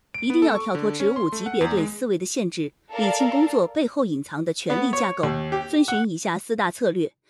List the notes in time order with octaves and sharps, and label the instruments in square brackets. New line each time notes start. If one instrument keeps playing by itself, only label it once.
[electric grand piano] D7
B3
A4
C#6
D3
C#4
C6
A3
F#5
E2
G#3
[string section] A4 A#4 D5 F5
[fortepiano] B3
C#5
D#2
G4
F#5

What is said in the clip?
一定要跳脱职务级别对思维的限制，理清工作背后隐藏的权力架构。遵循以下四大策略，